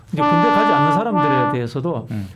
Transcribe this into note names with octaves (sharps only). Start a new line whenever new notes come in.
D4
D4